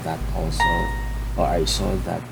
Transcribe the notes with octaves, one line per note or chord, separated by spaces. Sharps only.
G#1
A#5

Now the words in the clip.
that also, or I saw that